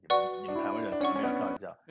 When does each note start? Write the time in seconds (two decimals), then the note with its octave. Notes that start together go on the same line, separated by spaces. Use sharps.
0.10 F#4 B4 D5 F#5 C#6
0.48 D4
0.55 E4
0.92 D4
1.01 C#4 D5 F#5 C#6
1.16 C#4
1.23 B3